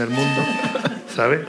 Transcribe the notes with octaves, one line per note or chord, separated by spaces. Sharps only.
D#5 A5